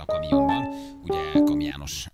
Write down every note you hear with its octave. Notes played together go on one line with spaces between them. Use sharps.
D#5
C#4
A5
G4
D4